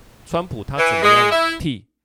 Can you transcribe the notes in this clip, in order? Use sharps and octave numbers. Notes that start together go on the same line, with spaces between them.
E3
G#3
E4